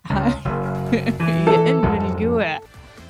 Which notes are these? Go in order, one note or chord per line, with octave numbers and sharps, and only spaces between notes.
C#2
F#1
E3
A4
F2 G#2 G#3